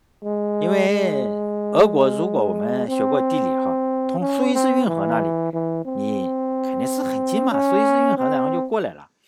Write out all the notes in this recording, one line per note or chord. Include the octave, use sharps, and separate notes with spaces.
G#3
G#3
C4
C#4
C4
E3
E3
C4
C#4
C4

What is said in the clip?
因为俄国，如果我们学过地理哈，从苏伊士运河那里，你肯定是很近嘛，苏伊士运河然后就过来了，